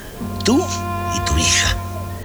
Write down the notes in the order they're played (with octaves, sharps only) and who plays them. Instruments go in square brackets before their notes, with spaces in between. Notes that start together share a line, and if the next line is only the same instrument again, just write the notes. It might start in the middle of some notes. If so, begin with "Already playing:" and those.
[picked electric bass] F#2 G3 A#3 [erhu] F4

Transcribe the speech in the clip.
Tú y tu hija.